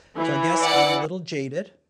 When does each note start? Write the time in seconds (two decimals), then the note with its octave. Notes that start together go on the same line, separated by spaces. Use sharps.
0.18 E3
0.63 D5 F#5